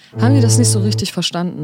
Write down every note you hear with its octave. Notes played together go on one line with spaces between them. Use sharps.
A2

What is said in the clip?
haben die das nicht so richtig verstanden.